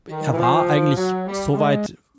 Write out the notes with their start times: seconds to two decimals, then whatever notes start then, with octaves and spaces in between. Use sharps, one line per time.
0.09 D#3
0.32 E3
0.37 F3
0.97 F#3
1.27 G3
1.51 G3
1.55 G#3